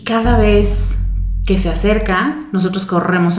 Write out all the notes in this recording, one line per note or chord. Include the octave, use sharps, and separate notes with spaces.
F#1 F2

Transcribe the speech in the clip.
cada vez que se acerca, nosotros corremos